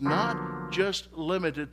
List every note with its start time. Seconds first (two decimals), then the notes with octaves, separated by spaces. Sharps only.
0.06 D3 F3 F#3 A#3 B3